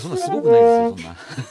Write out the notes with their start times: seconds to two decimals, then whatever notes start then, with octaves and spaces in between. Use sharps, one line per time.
0.11 F#4
0.19 F4
0.26 G4
0.34 D4
0.41 A#3